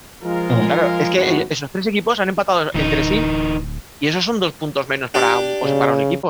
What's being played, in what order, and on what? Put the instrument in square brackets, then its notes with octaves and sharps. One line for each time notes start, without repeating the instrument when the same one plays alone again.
[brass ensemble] F3 G#3 F4 A#4
G#1 F#2 A2 G#3 F#4
[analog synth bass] D1 [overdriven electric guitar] E3 D#4
[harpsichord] D4 G4 D5
[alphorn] C#3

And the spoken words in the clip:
Mm. Claro, es que esos tres equipos han empatado entre sí y esos son dos puntos menos para un, para un equipo.